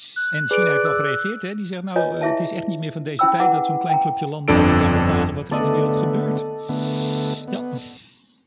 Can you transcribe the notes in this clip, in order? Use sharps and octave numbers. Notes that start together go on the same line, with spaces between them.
F#6
G#4 B4 D5 D7
E6
F4 B4 C#5 D#5 G#5 A#5
E4 G#4 E5 A5
C#4 E4 C5 G5 B5 E6
E4 G#4 B4 F#5 A#5 D6
G5 A#5
G1 F2 D4 A4 D7
D3 A3 B3 A4 D5 D#5
D3 A3 B3
B3